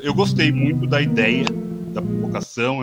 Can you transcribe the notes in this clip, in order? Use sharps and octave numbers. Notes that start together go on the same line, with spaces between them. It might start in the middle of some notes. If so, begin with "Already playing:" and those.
C3 G3
C3 G3
B3
C3 C4
D#3 B3
C3
D#3
A#3 B3
F3
A3
F3
F3
F3
F3
A#2 G#3
F3